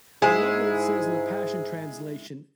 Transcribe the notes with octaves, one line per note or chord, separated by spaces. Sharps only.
G#2 G#3 E4 G#4